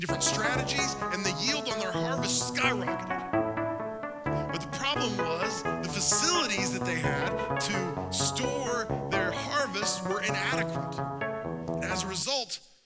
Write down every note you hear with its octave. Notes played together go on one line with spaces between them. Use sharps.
C#2 E4
E4
C#3
D4
C#2
G#3 F#4
G#3
C#3
A3
A3
E3
B2
B2
B2
F#3 E4
C#4 F#4
A2 E4
D4 E4
A3
D4
D2 E4
C#4
C#4
B2 G#4
G#3 B4
C#4 A4
E2 G#4
D3
G#3
D4 G#4
B2
B2
C#2 B4
B4
A3
B4
C#3
C#5
C#3 A4
F#2
C#3
C#2 B4
A3
C#2
A2 D5
C#4
C#4
F#3 D5
F#3
D5
C#3
E3
C#3
C#3
A3 C#5
E2
E2
F#3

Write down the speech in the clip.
different strategies, and the yield on their harvest skyrocketed. But the problem was the facilities that they had to store their harvest were inadequate. And as a result,